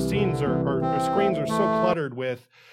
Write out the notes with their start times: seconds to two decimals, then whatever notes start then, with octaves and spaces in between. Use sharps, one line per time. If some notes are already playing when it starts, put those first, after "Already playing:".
Already playing: C2 C3 E3 G3
0.13 C2 D3
0.47 C3 E3 G3
0.81 E3 C4
1.15 A3 E4 C5 E5
1.48 E3 A3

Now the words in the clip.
Scenes are, are, or screens are so cluttered with